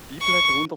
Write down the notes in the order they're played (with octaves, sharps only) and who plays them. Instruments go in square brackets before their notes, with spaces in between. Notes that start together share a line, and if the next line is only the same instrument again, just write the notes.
[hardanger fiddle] C#6